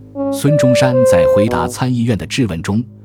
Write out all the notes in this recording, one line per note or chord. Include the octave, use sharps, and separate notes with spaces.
C#4
D5
C5
B2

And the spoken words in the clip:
孙中山在回答参议院的质问中，